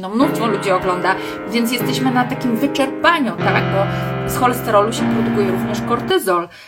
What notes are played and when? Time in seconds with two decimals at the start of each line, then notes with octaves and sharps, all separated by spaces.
0.21 F2 D3 G#3 C4 D#4
1.80 C3 D#3 G#3 C4 D#4
3.38 C2 C3 F3
4.97 C2 A#2 G3 A#3 D4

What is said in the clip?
No mnóstwo ludzi ogląda, więc jesteśmy na takim wyczerpaniu, tak? Bo z cholesterolu się produkuje również kortyzol,